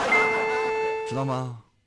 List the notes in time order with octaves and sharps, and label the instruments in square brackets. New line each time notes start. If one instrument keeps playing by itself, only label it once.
[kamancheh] A4 [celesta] C7